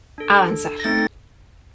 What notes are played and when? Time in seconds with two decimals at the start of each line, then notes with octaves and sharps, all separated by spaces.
0.18 D4 A4
0.80 A#6
0.84 A3 C4 D#4 A4 A6